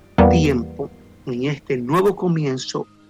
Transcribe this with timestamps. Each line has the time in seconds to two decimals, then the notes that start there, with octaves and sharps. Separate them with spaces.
0.18 E2 G3 A#3 B3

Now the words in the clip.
tiempo, en este nuevo comienzo,